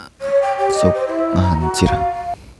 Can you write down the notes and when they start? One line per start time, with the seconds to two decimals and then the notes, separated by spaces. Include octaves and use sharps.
0.21 C#5
0.42 G5
0.58 G4
0.74 D#5
0.94 C5
1.08 E4
1.42 A#5
1.59 F#4
1.84 F5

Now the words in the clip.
suk anjir